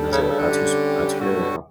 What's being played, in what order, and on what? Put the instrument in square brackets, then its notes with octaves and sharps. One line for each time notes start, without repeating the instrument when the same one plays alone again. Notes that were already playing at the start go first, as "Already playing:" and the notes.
Already playing: [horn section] G3 D4 A4
[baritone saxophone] C#3
B2
C#3
D3
[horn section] G3 C#4 G4
[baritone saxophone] G2 [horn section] G3 D4 F#4 A4 C#5
[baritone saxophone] A2
B2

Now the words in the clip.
dan mhm. zijn we uitges uitgeklapt,